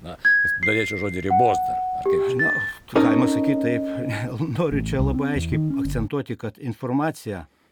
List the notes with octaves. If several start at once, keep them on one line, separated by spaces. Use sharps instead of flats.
G#6
C7
F#5
G4
A6
C4 C#4 D#4 A4 A#4 C#5
A1
C2
C4
E2
D#3
C#4
G1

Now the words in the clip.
Na, dalėčiau žodį ribos dar, ar kaip? Na, galima sakyti taip, noriu čia labai aiškiai akcentuoti, kad informacija